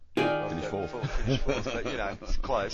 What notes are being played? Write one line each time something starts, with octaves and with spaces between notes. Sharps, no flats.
D#3 F4 G#4 D5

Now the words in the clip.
Well, finish fourth. full- Finish fourth, but you know, it's close.